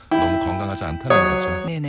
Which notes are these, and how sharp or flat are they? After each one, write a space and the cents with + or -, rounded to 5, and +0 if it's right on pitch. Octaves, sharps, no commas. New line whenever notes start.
E4 +0 G5 +0
F#3 +0 C#5 +0 D#6 +0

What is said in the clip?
너무 건강하지 않다는 거죠. 음. 네네.